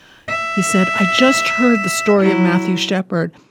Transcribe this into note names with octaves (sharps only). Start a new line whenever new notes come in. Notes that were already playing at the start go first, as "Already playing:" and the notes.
E5
F#3 E4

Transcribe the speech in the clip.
He said, I just heard the story of Matthew Shepard.